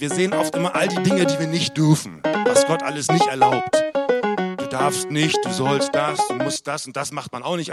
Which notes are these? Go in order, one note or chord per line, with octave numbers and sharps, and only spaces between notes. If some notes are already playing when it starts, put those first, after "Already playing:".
F#3 F#4
D#3 D#4
C#4
D#3 D#4
G#4
F#3 F#4
C#4
B3
C#4
D#3 D#4
G#3 G#4
B3 B4
C#4 C#5
F#4 F#5
G#4 G#5
G#4 G#5
F#4 F#5
D#4 D#5
C#4 C#5
B3 B4
G#3 G#4
F#3 F#4
C#4
F#3 F#4
F#4
G#4
F#3 F#4
G#3 G#4
C#4 C#5
D#4 D#5
F#4 F#5
G#4 G#5
F#4 F#5
D#4 D#5